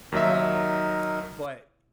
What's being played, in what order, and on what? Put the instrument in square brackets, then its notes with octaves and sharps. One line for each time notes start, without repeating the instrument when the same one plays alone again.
[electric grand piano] D#2 F#3 E5 [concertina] D#4 A#4